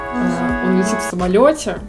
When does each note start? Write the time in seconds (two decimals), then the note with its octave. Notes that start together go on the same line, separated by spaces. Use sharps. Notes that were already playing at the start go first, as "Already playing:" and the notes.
Already playing: E4 G#4 C#5 F#5
0.13 B3
0.36 B3
0.59 B3
0.82 A3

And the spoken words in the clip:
а, он летит в самолете.